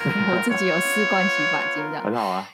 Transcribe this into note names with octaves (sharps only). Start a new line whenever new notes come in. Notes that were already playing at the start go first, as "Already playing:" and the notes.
Already playing: B3 F4 A#4
C#5
A#4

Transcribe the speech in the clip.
我自己有四罐洗发精，这样很好啊。